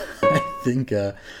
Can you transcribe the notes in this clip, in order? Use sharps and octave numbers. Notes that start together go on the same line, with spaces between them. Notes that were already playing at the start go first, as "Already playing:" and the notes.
C#5